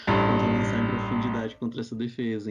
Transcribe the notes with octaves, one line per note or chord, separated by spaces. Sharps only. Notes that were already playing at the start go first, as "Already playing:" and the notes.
A1 G2